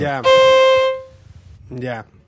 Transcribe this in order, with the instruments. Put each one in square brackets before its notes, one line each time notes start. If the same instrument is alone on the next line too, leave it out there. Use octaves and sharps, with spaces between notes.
[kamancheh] C5